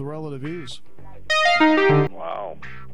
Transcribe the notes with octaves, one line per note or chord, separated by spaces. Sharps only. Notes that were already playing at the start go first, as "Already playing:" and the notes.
D#5
F5
D#4
G4
D3